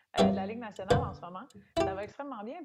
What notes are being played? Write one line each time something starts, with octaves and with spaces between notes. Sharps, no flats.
G2 A#3 C4 G4 E5 F5
D3 A#3 B3 C5
E4 G4